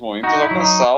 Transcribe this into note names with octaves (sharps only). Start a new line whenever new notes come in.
D#4 F#4
E4
F#3
D#4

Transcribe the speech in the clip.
momentos alcançar